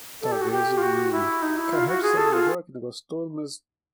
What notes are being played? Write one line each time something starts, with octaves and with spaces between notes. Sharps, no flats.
A4
G4
F#4
G4
F4
F#4
E4
D#4
E4
F4
F#4
G#4
A4
F4